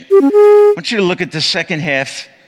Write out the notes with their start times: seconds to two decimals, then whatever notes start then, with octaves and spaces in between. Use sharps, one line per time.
0.11 G4
0.21 C#4
0.32 G#4